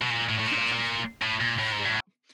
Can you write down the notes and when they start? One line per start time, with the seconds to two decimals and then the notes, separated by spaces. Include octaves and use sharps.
0.01 B2
0.10 A#2
0.29 A2
0.39 A2
0.47 A#2
1.22 A2
1.40 A#2
1.59 A2
1.72 G#2
1.85 A2